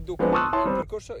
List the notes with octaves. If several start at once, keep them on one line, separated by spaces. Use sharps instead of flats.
F3 G#3 B3 C4 D4
A5 C6 C#6 D#6 E6 F#6
E4 C#5 A5 C6
G3 C4